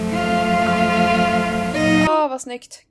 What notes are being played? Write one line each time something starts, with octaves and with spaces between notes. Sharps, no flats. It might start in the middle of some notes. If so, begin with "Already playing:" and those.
Already playing: F#2 F3 A3
F4 F5
A#2 F#3 D#4 D#5